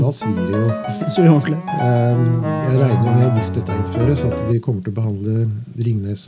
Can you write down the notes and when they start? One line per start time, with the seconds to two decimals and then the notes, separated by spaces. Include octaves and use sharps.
0.21 A3 A4
0.37 B4
0.53 A3 C#5
0.69 D#5
0.84 G#3 F#5
1.01 E5
1.16 F#3 F#5
1.68 G#5
1.79 F#5
1.96 F#5
2.11 E3
2.42 D#3
2.74 B2
2.90 G#5
3.05 A2 F#5
3.22 E5
3.37 F#2 A4
3.69 F#2 A4
3.95 E4
4.00 E2 D#4
4.17 B3
4.32 C#4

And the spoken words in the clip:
da svir det jo. Svir ordentlig. Eh, Jeg regner jo med at hvis dette innføres, at de kommer til å behandle Ringnes